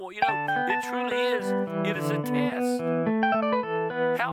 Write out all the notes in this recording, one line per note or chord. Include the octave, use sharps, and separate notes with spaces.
G5
D3 A5
G5
B3
A5
B3
B3 B4
G3
E3
D3
B3
B3
E3
A3
G5
A3 E5
D5
B4
E3 A4
B3 B4